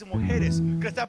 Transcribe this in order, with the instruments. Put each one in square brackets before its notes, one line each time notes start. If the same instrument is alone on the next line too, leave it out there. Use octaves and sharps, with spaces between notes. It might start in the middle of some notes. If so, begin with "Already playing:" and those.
[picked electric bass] A2
F#2
E2
E3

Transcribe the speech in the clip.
y mujeres que están